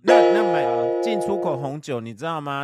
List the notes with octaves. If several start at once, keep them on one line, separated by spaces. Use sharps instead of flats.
F4 A#4 C5 D#5 F5 G#5